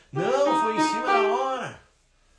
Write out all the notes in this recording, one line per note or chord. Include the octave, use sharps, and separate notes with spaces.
G4
D#4
D#4
G4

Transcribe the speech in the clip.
Não, foi em cima da hora.